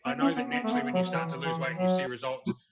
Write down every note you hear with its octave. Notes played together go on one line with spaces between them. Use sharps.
B3
C#4
B3
B3
A3
B3
F#3
E3
E3
F#3